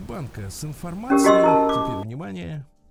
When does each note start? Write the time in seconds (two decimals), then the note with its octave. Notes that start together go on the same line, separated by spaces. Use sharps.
1.10 C#4 G4 A#4
1.24 F#4 G4 D#5 C6 E6
1.44 E4 A#4 A5
1.69 D6